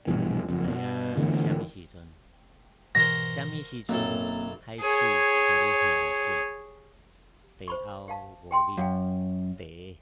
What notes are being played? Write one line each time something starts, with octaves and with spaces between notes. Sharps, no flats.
A#1 G2 B2 E3
F#1 F2
B2
D3 E3 A3 B3
G#2 B2 E3 F#4 A#4 C5 A#6
B1 F#2 A#3 C4 A4
G#4 C#5
C5 B5 C#6
G4 F5 A5
G4 G5 C6
F#2 F5 G5